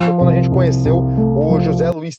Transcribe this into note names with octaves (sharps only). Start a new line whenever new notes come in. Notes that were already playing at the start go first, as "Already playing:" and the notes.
Already playing: F3
C2
C2
C2
A3
F3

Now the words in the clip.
foi quando a gente conheceu o José Luiz